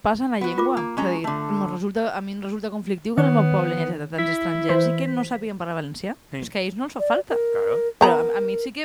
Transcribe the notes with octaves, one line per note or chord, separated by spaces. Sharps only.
B3 F#4
F4 A#4 D6
A#3
G#3 C#4 A#5
D3 A3
D#3 B3 C#5
E4 B6
E3 C5
D5
A#4
B3 A#4 A#5 B5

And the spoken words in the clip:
passa en la llengua. És a dir, mos resulta, a mi em resulta conflictiu que en el meu poble n'hi hagi tants estrangers i que no sàpiguen parlar valencià. Sí. És que a ells no els fa falta. Claro. Però a, a mi sí que